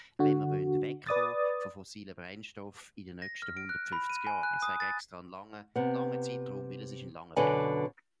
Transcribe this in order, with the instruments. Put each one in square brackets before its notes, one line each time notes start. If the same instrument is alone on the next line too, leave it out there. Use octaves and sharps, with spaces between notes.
[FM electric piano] D3 F#4
B4 D5 D#6 A6
[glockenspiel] A#6
F6
D7
F#6
B5
D#7
G#5
F#6
D#6
A6
[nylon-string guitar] C3 B3
F#2 B2 D3 D4 B4 G#5